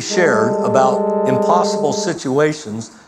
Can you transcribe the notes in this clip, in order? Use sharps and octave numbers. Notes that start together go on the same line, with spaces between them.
G3 G#3 A4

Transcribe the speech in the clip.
shared about impossible situations